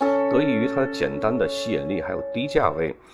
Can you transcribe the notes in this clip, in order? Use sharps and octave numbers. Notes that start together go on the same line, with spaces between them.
C#4 A4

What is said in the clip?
得益于它的简单的吸引力还有低价位，